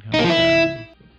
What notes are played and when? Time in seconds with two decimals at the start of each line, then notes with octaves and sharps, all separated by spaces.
0.14 D#4
0.19 A#3
0.24 F3
0.29 E4